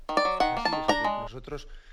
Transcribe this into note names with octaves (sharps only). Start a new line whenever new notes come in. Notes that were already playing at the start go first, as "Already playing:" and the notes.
D#3
D5
F#3
D#3 F#5
A#3
A5
D#3
D4 A#5
G#3